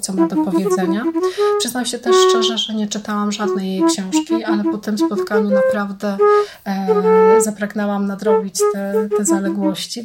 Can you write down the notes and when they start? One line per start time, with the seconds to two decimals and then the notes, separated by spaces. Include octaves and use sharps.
0.17 E4
0.35 D#4
0.52 E4
0.64 G#4
0.69 F#4
0.81 F#4
0.86 E4
1.04 E4
1.14 E4
1.21 F#4
1.38 G#4
2.06 F#4
3.43 F#4
3.78 E4
4.12 D#4
4.29 E4
4.47 E4
4.64 E4
4.99 E4
5.16 F#4
5.33 A4
5.50 C5
6.19 G#4
6.88 A4
6.94 G#4
7.03 A4
8.25 A4
8.59 G#4
8.93 A4
9.11 G#4
9.27 E4
9.45 E4
9.62 D#4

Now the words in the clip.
co ma do powiedzenia. Przyznam się też szczerze, że nie czytałam żadnej jej książki, ale po tym spotkaniu naprawdę zapragnęłam nadrobić te, te zaległości,